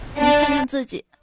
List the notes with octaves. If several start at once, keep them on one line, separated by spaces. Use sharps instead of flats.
D4